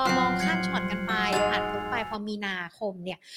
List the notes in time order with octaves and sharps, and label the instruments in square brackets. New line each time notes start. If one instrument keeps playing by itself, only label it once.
[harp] A1 F#3 [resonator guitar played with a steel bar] F3 C4 [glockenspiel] F6 F#6 C7
[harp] G3 [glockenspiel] G#6 C#7 F#7
[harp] F#4 [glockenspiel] E6
[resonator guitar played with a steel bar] G#2 G#3 [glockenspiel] G#5 A6 F7